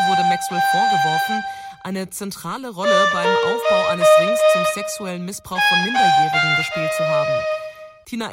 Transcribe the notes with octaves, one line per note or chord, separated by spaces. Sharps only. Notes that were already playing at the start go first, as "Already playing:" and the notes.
Already playing: G5
G5
D5
A#4
D#5
D#5
D#5
G#5
G5
F5
D#5